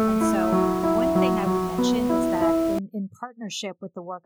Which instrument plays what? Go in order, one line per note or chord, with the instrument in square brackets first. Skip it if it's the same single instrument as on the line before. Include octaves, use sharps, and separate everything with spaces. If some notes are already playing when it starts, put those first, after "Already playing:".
Already playing: [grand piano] A3
E4
F#3
E4
F#3
F#3
B3
E4
E4